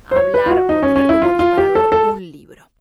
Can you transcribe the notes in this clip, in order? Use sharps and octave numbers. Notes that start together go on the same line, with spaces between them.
C5
C#5
B4
F4
F#4
D#4
C#4
C#4
E4
F4
F4
G4
A4
A4